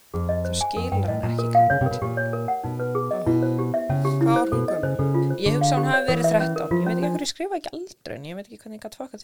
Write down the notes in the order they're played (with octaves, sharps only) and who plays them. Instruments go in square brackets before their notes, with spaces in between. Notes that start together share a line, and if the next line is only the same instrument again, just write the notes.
[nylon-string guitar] F2 [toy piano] G#4
[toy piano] D#5
C5
G#5
[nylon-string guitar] F2 [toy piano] A#4
[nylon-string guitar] G2 [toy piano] G5
[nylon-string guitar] A2 [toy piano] D#5
[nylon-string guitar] A#2 [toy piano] A#5
[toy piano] A#4
F5
[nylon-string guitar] C#3 [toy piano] C#5
[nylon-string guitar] C3
[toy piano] A#4
[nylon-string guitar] B2
[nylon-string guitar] A#2 [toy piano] G4
[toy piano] C#5
A#4
F#5
[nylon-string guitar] B2 [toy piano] D#4
[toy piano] B4
G#4
D#5
[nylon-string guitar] B2 [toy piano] E4
[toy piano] C5
G4
E5
[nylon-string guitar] C#3 [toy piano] C#4
[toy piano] G4
E4
C5
[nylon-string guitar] B2 [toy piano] A4
[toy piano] D#5
[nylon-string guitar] C#3 [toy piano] C5
[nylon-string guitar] C#3 [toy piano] A4
[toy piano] F4
C5
[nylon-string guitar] D3 [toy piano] G#4
[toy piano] F5
G4
C#5
[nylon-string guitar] E3 [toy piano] A#4
[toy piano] E5
C#4
A#4
[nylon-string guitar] F3 [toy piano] F4
[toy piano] C#4
D4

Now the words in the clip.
þá skilur hann ekki Carmen Chen. Oh. Hvað var hún gömul? Ég hugsa hún hafi verið 13. Ég veit ekki hvað ég skrifa ekki aldrun, ég veit ekki hvernig ég gæti fokkað